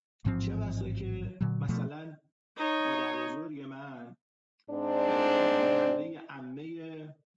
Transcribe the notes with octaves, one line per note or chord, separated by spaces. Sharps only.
A1 G#2 F3 C4
A#2 D3 F#3
B2 F3 A3
D#4 C#5
G#2 C4 D4